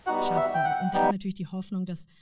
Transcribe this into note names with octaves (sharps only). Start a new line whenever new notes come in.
G3 B3 D#4 F#4 F#5
E5
G5
F#5
G3 B3 D#4 G5